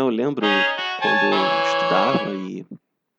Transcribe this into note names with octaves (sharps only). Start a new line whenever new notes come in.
C#4 D#4 G#4
F#4
C#5 G#5 A5
E3 C#5